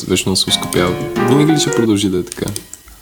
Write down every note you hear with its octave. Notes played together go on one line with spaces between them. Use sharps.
F2 G#3
D3 F4 C#5
A#2 G3 G#3 G4
F#5
F#4 A#4 B4